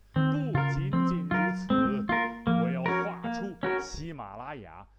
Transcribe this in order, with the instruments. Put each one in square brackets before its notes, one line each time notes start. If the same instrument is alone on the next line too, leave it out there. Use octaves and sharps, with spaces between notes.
[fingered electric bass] D#3 [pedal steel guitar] C4
[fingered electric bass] C#3 [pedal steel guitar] F4 A#4
[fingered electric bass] F3 [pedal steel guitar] C4
[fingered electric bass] F#3 [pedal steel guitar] F4 A#4
[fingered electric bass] G#3 [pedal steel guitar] C4
[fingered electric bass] A#3
G#3
[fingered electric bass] A#3 [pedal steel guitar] F4 A#4
[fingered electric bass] F3 [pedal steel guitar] A#3
[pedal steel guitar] C#4 F#4 A#4
A#3
C#4 F#4 A#4